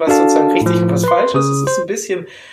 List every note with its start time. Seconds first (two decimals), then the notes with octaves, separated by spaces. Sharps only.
0.07 D4 F#4 A4 F5 A5
0.61 A2 F3
1.04 B4 C6
1.34 C#3 D#6
1.67 C5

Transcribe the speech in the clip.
was sozusagen richtig und was falsch ist. Es ist ein bisschen